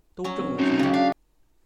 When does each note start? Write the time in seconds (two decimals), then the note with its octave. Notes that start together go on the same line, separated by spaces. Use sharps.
0.24 F#3 C#4
0.38 D1
0.58 F#2 C4 D#4
0.79 C#2 C#3 G4
0.94 D4 F5